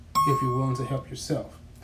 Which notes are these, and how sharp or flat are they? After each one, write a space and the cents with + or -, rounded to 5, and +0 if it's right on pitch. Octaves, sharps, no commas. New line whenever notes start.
C#6 -30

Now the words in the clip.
if you're willing to help yourself.